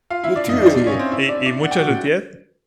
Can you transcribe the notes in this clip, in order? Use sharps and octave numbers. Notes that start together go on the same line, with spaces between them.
F4 F5
E4 E5
D4 D5
D#4 D#5
D4 D5
D4 D5
C#4 C#5
C4 C5
E4 E5
D4 D5
D4 D5
F#5
G5
F#4 F#5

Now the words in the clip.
Luthier. ¿Y, y muchos luthier?